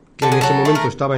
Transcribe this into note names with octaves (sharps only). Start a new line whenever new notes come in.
D3 A4
G#4
F#3 A4
A3
A#4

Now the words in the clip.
que en ese momento estaba